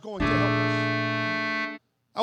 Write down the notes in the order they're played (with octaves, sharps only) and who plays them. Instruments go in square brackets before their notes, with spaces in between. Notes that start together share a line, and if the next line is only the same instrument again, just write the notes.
[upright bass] A#2 F3 [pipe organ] A3 [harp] D4 G#4 A4